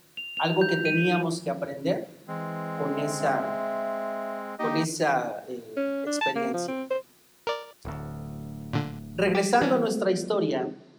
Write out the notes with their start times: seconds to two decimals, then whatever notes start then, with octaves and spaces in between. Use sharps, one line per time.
0.17 F7
0.37 F7
0.61 G6
0.85 D#7
2.28 E3 G#3 C4
2.95 E5
3.20 E5
4.59 A#3 D#4 G4 D#5
5.77 C#4
6.07 D4
6.21 A5
6.36 A#3
6.54 F3
6.68 C4
6.90 C5
7.47 A#4 D5
7.85 D1 D2
8.73 A#2 D3
9.35 G4
9.61 E3 C#4 D4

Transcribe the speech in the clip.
algo que teníamos que aprender con esa, con esa eh, experiencia. Regresando a nuestra historia,